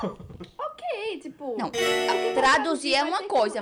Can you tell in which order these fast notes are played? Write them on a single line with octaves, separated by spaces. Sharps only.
A#3 F#4 E5 D4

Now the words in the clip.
Ok, tipo. Não, porque pra traduzir é vai uma coisa, que- é.